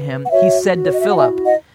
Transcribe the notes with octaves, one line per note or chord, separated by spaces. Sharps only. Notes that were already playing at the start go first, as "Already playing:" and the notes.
Already playing: B4
F#5
F#4 C#5 E5
F#4
C#5
D#5
E5
F#5
E4 E5 G#5
D#5 F#5